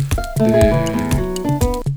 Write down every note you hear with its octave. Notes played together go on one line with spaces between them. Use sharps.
F5
A3
G#4
E3
E2
F#3
D4
B3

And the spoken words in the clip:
で